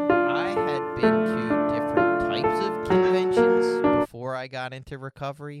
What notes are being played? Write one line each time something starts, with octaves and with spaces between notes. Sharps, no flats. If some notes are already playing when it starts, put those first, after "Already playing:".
Already playing: D4
F4
A4
A3
D4
F4
A4
F#3
A#3
D4